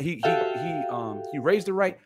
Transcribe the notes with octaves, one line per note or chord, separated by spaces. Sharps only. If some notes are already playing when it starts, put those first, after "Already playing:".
F#4 G4 A4 E5 F5 G5